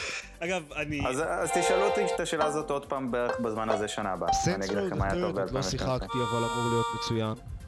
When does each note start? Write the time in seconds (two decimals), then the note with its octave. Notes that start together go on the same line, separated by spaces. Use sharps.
1.45 A#4 C5 F5 G5 A5
2.41 A3 C4 D#4
3.29 C5
3.70 B4 E5 F#5
4.28 G5
4.69 A#4
6.09 A#4 D6